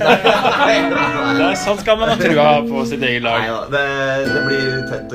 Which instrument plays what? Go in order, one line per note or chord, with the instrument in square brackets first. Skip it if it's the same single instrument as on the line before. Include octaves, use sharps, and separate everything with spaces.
[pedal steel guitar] C#4 A#4
D4 D#4 A#4 E5 B5
C#4 A#4 C#5
D3 F#3 D#5 F#5
[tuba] A#3
[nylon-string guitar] A2 C4 B4 [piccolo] F#6